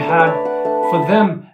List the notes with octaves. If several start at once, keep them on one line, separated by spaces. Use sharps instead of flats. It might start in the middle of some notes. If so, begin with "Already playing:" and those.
Already playing: A3 D4
B4
C#5
D5
F#5
A3 D4 A5
B5
B5
A5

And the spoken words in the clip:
had for them,